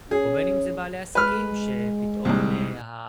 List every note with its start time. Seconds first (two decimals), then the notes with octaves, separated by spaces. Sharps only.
0.11 C#4 G#4
1.15 G#3 B4 F6
2.25 C2 G#2